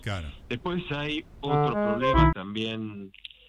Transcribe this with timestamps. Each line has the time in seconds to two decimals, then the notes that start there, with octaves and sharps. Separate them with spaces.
1.48 D3
1.72 G#3
2.01 C5
2.14 B1 D#3 E4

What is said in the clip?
Claro. Después hay otros problemas también